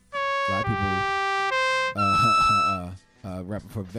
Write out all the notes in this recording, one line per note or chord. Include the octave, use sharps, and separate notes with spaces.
C#5
G4
C5
E6